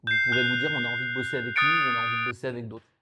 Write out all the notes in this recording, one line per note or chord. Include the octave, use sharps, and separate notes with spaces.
G6 C7
F#6 F7
D#6 F#6 A6 C#7 D7